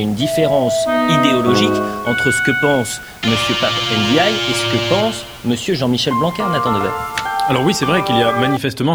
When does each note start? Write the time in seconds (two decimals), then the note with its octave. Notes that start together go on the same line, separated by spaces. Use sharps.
0.20 E5
0.87 B3 D#4
1.46 G#2 F#4
2.06 F#5
3.24 F4 D5
6.11 C6
6.39 A#3
6.66 A4
6.80 F5
7.25 G5
7.83 D6
7.96 G3
8.28 G4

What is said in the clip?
une différence idéologique entre ce que pense M. Pape Ndiaye et ce que pense M. Jean-Michel Blanquer, Nathan Devers. Alors oui, c'est vrai qu'il y a manifestement